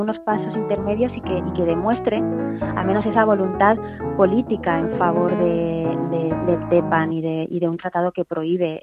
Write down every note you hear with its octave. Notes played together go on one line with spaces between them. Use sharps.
E4
D#3 F#3 F#4
A4
F#1
E2 D#3 F#3
B1 G#4
F#4
A2 E3 E4
B3
C#4
A1 D#4
E4
G#2 E3 G#4
G#4
G#4
E1 F#4
G#4
E2 C#3 A4
G#4
D#2 E4
B3
C#4
A3
C#3 F#3 B3
G#3
A3
G#3
C#2 A3
C#3 E3 B3
A1 D#4
G#2 D#3 F#3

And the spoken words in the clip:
unos pasos intermedios y que y que demuestre al menos esa voluntad política en favor de, de- del TEPAN y de, y de un tratado que prohíbe